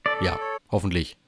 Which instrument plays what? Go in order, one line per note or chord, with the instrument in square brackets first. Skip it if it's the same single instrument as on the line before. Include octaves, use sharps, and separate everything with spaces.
[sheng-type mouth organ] A4 [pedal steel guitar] D5
[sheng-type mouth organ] C#5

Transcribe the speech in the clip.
Ja, hoffentlich.